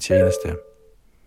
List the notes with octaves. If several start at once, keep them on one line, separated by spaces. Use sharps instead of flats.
C#5
C5
A4